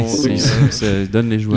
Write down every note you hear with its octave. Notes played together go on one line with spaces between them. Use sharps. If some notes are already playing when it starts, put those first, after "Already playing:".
G2
D3
C3
F2